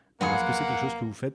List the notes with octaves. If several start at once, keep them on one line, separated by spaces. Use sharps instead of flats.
E2 F3 F#3 A#3 B3 F4 G#4 F#5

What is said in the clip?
Euh, Est-ce que c'est quelque chose que vous faites?